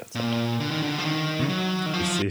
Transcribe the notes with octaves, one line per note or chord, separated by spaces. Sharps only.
A#2
D3
D#3
D3
F3
D#3
F#3
D#3
F3